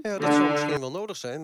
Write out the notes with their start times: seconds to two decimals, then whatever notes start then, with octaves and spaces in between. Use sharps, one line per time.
0.21 D3